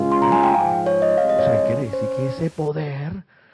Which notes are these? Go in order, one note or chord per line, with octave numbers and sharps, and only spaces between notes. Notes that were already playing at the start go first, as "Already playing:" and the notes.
Already playing: C#3 G#3 C#4 F4
C6
A#5
G#5
G5
G#2 F3 G#3 F5
C#5
D#5
C2 C3 F3 G#3 F5
D#5
C#5
C#4
C5